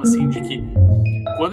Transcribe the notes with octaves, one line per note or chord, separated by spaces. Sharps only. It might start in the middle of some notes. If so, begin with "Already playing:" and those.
A#3
C#3
F4
G#1
F#2
A2
D#7
E5